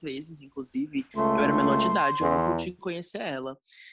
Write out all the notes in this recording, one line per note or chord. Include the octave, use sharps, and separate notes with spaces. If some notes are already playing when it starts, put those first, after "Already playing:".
C#2 A3 C6
E2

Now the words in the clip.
vezes, inclusive, eu era menor de idade, eu não pude conhecer ela.